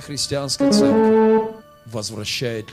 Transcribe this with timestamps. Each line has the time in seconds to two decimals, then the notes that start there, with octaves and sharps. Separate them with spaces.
0.60 C#4
0.70 G#3
0.81 C#4
0.91 A3